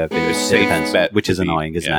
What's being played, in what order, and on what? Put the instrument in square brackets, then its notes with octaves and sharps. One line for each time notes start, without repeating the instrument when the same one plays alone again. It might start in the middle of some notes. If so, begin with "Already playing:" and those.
[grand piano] G#3 [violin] B3
[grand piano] D#4 G#4 C#5
[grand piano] G#3 [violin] B3
[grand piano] D#4 G#4 C#5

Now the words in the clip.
have been it depends, which is be- annoying, isn't yeah.